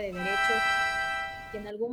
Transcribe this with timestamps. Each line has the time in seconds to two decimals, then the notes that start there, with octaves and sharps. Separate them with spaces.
0.18 E5 G5 B5 E6